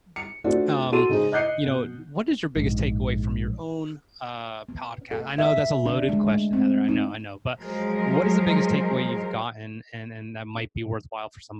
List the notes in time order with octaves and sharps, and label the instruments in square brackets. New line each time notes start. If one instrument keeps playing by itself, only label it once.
[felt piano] C#7
A3 D4 F4 F#4 C5
F#4 A4 C6 D#7
C#3 G#3 D#4 C5
D#5 F#6 G6 C7 C#7
B2
[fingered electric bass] A#1 G#2
[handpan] B3
A4
E5
D4
G#3
A3
C4
D#4
[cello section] F3 F#3 G#3 A#4 C5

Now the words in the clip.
Mm-hmm. um, you know what is your biggest takeaway from your own uh, podcast? I know that's a loaded question heather. I know i know. But what is the biggest takeaway you've gotten and and that might be worthwhile for some